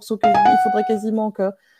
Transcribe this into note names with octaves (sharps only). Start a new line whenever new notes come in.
F5
G#5
F#5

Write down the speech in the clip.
que il faudrait quasiment que